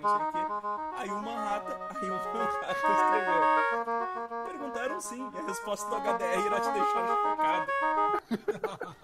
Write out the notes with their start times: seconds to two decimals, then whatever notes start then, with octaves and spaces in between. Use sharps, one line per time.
0.03 G#3
0.18 D#4
0.33 D#4
0.48 G#3
0.62 G#3
0.77 D#4
0.92 F#4
1.07 G#3
1.21 C#4
1.36 D#5
1.50 F#3
1.65 D#5
1.80 D#5
1.94 D#5
2.10 F#3
2.25 G#4
2.39 C#5
2.54 C#5
2.68 C#5
2.83 D#4
2.97 F#4
3.12 C#5
3.27 D#4
3.41 C#5
3.57 A#4
3.72 A#3
3.86 A#3
4.00 F#4
4.15 A#3
4.30 A#3
4.44 F#4
4.59 A#3
4.74 C#5
4.88 G#3
5.03 G#3
5.17 G#3
5.32 G#3
5.47 A#4
5.62 G#3
5.77 G#3
5.91 C#4
6.06 A#3
6.20 A#3
6.36 G#4
6.51 A#3
6.65 C#4
6.79 G#4
6.95 A#3
7.08 G#4
7.24 D#4
7.38 D#4
7.53 C#5
7.68 C#5
7.82 D#4
7.97 G#4